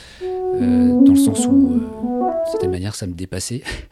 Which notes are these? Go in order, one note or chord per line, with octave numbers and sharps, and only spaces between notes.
F#4
B3
B3
C#4
A3
B3
C#4
B3
A3
B3
F#4
E4
A4
F#4